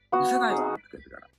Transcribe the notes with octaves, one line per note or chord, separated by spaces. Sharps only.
B3 F#4
D#4 G#4